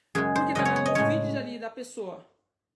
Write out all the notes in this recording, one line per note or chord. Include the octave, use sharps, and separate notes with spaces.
F#2 C#3 G#3 G#4
C5
F#2 C#3 G#3 D#5
C#5
C#5
D#5
A2 G#3 C#4 C#5